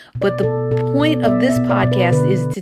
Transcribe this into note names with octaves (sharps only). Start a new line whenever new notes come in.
B2
D5
B2 A4
B2 A4
B3 D5
D5
B3 E5
E5
B2
D5
B2
B4
D3 B4